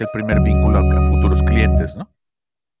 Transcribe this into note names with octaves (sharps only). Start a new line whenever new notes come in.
D#5
D2 C#3 F#3 D#5